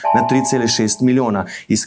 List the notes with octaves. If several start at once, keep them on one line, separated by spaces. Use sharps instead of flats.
D5 E5 G#5 A5 B5 C6